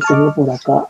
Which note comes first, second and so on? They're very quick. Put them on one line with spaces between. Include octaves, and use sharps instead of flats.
F6 A5 C#6 D#5 D6